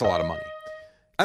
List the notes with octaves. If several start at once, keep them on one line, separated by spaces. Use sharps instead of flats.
D#5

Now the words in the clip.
a lot of money. I